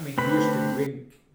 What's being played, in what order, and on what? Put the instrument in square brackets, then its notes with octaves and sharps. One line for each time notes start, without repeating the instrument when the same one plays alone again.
[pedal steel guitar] D3 A3 C4 B4 B5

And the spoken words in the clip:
mean, he used to drink